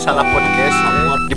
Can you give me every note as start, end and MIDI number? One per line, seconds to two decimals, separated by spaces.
0.21 1.03 66
0.21 0.86 79
0.71 1.26 88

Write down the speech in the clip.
salah podcast eh. di